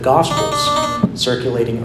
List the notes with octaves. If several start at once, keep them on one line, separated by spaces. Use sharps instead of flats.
D4
D#4
D4
D4
D#4
D4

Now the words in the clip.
Gospels circulating